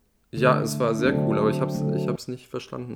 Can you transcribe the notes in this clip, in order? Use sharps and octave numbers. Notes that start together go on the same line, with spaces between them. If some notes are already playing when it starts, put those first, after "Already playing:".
D3 A3
D4
D3 F#3 A3 C4
D3 F#3 A3